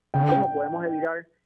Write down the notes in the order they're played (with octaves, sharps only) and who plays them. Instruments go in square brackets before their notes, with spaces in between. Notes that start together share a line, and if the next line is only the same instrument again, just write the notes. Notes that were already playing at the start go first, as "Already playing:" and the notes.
[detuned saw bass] C#3 [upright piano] G5
[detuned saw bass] D3
[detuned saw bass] C#3 [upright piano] G5